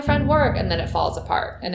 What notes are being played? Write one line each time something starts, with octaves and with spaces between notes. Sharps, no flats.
C#2 F#2 B2 A3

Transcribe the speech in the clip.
friend work," and then it falls apart. And